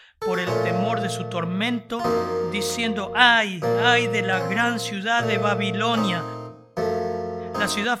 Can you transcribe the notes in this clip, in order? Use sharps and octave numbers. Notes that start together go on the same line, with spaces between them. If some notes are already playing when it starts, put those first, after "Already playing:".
A4
F#4
A#2 F3 A3 C#4 F4
F4
F#2 F3 A#3 C4 D#4
A#2 F3 A#3
C#4
C4
A#2 A3
C#4
C4 D#4
F#2 F3 A3
C4 D#4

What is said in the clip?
por el temor de su tormento, diciendo, ay, ay de la gran ciudad de Babilonia, la ciudad